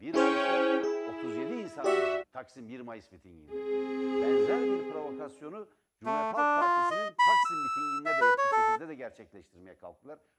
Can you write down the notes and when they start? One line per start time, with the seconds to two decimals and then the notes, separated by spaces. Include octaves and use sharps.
0.14 C#4 E4 G#4 C5 G5
0.83 E4 G#4
1.84 F#4 G4 D5 E5 C#6
3.51 C4 G#4
6.06 A3
6.37 D4
6.61 F4
6.91 D#5
7.19 B5
7.45 E6
8.05 E5
8.21 B4
8.38 C#5
8.52 A4